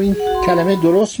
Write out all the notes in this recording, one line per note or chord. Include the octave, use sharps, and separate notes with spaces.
G#4
F#5
F#4
C6
B5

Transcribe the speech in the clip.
این کلمه درست